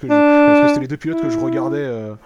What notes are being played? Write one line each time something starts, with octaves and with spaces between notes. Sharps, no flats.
D4
E4